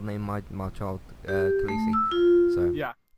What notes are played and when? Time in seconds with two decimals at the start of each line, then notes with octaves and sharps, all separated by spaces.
1.28 G4
1.68 A3
1.93 E6
2.11 F4